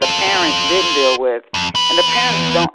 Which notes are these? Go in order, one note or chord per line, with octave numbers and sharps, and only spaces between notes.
F4 A4
F2
E2 B4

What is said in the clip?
the parents didn't deal with, and the parents don't.